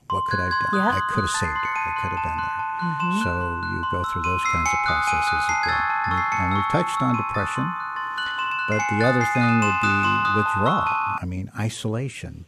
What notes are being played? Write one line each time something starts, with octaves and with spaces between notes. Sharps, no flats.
C6
F#6 G#6
C6 G#6
D#6 F#6
C6
D#6
F#6
A5 A6
C7
C6 F#6 C7
C#7
A5 D#7
C6 F#6
A5 E7
C6 F#6
A5
C6 F#6
C6 E7
F#6
C6
F#6
C6
E6
C6 D#7
E6 C7
G#5 C#7
D#6 F#6
G#5 D#7
D#6 F#6
A5 C7
G#6
C#6 E6 A6
A5
A6
C#6 E6
C7
A5 C#7
C#6 E6
A5
C#6 E6
C6 D#7
D#6 F#6 A6
C6
D#6 F#6
C6 A6
F#6 F#7
C6 E7
E7
F#6
C7
G#5 C#7
D#6 F#6 A6
G#5 C7
D#7
D#6 F#6
E7
C6 E7
D#6 F#6 E7
C6 E7
D#6 F#6
A5
C#6 E6
A5 D#7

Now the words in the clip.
What could I have done? Yeah. I could have saved her. I could have been there. Mm-hmm. So you go through those kinds of processes as well. We've and we've touched on depression, but the other thing would be withdrawal. I mean, isolation.